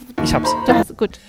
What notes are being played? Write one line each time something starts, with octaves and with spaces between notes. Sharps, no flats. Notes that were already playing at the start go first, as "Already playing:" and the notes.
D#2
C5 A#5 B5
F#1 F2 E3 F5 A6